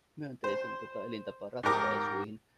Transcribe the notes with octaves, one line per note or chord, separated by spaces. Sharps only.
C5
G#2 G4 A#4 D6